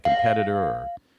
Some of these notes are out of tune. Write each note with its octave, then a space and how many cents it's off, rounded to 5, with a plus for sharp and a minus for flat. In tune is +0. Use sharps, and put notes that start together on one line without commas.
F5 -10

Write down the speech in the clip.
competitor or